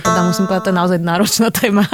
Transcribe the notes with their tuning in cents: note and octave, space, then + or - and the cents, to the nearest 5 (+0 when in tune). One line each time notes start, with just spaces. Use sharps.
A3 +0 E5 +0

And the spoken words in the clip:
Teda musím povedať, to je naozaj náročná téma.